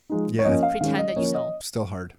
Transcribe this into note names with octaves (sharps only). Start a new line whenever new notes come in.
F3 G#3 D#4
C#5
F3 A#3 C#4 D#5
F5
D#3 G#3 C#4 F5
D#5
F3 A#3 C#4 C#5
D#5